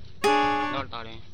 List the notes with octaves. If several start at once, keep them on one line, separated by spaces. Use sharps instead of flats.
D4 G#4 C#5